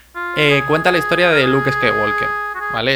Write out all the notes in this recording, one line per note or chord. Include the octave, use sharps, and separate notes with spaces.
F4
G#4
G#4
G#4
A#4
G#4
F#4
G#4